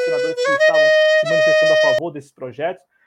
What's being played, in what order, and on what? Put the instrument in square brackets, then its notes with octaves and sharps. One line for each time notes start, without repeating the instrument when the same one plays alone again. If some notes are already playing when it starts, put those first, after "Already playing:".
Already playing: [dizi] B4
B4
C#5
D#5
D#5
E5
D#5